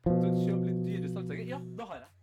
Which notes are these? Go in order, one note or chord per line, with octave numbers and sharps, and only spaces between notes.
B2 F3